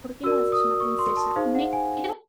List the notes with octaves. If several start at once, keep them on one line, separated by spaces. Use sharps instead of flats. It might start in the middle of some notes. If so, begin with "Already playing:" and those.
F#4 A#4 D5 E6
D#6
C#6
C6
A5
D#4 G#4 C5 F5
F#5
G#5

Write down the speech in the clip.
¿Por qué no haces una princesa negra?